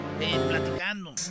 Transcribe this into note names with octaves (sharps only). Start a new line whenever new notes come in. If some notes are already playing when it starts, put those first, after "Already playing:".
Already playing: F#2 D3 F3 G#3
C3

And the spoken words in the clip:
eh, platicando.